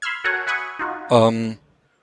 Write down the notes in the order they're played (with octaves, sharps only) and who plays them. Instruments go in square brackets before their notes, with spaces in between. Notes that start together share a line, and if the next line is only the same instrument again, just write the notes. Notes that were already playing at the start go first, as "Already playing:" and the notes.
[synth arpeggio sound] B5 C6 E6 F6 G#6
F#4 A4 A#4 C#5 F#5 G#5
E5 F#5 G#5 B5 C#6 D#6
D#4 F4 F#4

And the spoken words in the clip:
Ähm,